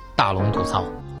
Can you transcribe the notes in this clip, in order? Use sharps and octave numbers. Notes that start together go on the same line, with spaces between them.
D5
G#2 C#3 E3 C5 D#5 C6
A#3 C#4 D#4 C#6
D3 B3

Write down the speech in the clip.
大龙吐槽。